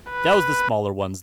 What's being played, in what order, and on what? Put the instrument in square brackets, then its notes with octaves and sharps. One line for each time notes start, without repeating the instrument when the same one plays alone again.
[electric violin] B4